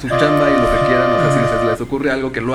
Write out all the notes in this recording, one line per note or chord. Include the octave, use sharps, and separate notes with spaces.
F4 D5 D#5